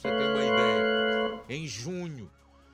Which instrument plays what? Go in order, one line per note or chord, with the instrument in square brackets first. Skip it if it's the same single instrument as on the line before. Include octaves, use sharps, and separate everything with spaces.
[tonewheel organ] A3 B4 C#5 F5 C6 F#6